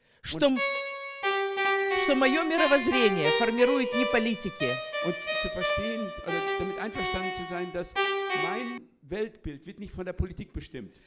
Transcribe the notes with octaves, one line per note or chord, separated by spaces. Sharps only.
C#5
G4
G4
F#4
F#4
F4
G4
A#4
B4
D5
D#5
D5
D#5
D5
G4
F#4
G4
F#4